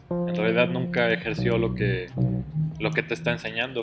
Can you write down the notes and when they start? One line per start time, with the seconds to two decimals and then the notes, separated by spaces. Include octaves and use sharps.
0.11 F3
1.38 B1
2.17 B1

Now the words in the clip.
en realidad nunca ejerció lo que, lo que te está enseñando.